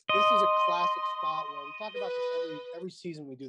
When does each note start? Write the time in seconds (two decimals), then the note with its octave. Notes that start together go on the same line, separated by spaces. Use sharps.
0.09 D#5 C6
1.94 B4